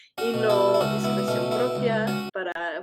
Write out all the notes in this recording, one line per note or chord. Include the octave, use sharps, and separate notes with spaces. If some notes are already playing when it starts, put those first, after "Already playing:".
C#4 F#4
B2
E4 A4
E4
C#2 C#4 F#4
B3 E4
B3
B2 A3 C#4
B3 E4
C#2
C#4 F#4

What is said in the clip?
y no discreción propia para,